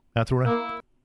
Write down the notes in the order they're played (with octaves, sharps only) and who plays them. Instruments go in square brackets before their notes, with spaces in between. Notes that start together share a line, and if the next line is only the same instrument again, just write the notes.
[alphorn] A#3 [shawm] E4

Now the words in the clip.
Jeg tror det.